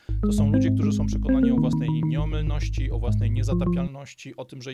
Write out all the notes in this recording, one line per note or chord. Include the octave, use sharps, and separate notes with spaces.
G#1
G#3
G#2
C4
G#2
G#3
G#1
G#1
C4
A#3
D#3
D#3
D#3
D#3
G#1
G#1
G#1
G#1
G#1
G#1
G#2
G#1
G#1
F3
F3